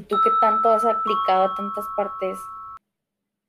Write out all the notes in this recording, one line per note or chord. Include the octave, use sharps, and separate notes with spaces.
E6
C#6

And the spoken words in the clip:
tú que tanto has aplicado a tantas partes,